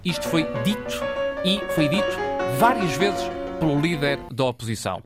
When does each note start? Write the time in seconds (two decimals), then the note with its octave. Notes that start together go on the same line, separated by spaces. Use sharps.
0.09 B1
0.14 D5
0.25 B2 C#5
0.35 D5
0.40 B2
0.54 G#3 C#5
0.70 B2 B4
0.85 B2 D5
1.01 B1 C#5
1.16 C#4 C#5
1.31 C#4
1.37 D5
1.47 F#3
1.57 C#5
1.62 F#3
1.69 C#5
1.77 F#3 D5
1.93 G#2 C#5
2.08 F#3
2.18 G#4
2.24 C#4
2.39 F#3 F#4
2.54 C#4
2.60 F4
2.69 G#2
2.80 C#4 F#4
3.00 G#2 F4
3.15 F#3
3.31 C#4
3.47 F#3
3.62 F3
3.77 G#3
3.92 B3
4.07 F3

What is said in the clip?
Isto foi dito e foi dito várias vezes pelo líder da oposição.